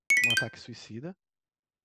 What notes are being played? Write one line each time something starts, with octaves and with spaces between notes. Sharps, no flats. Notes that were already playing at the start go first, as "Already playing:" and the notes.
C#7
B6
D#7
G7
G6